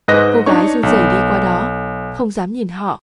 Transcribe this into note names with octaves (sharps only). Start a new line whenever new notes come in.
G#2 B4 D#5 F#6 A#6
D4 D#4 C#5 C#6
B1